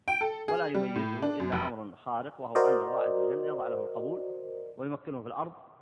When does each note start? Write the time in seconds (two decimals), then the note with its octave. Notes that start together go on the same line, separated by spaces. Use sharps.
0.08 G5
0.21 A4
0.48 G#4
0.75 G3
0.96 A2
1.22 D4
1.40 F#2
1.52 F1
2.55 F#4 A#4 C5 D5 D#5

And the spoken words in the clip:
ولا يميزه إلا أمر خارق وهو أن الله عز وجل يضع له القبول ويمكنه في الأرض